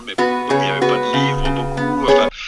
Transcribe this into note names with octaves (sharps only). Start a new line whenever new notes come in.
B3 F#4 B4
C#3 G#4 C#5
B3 F#4 B4
C#3
C#3
B3
B3 G#4 C#5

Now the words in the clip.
mais il n'y avait pas de livres beaucoup. Enfin,